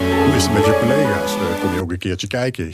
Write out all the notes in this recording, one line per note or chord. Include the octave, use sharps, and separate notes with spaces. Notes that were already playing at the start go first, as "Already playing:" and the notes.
Already playing: F2 D3 F#3 A3 C#4
A4
G#4
F3 G#3 C#4 G#4 A4
D5
C#5
C#5
B4
G#3 B3 D4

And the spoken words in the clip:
Hoe is het met je collega's? Eh, kom je ook een keertje kijken?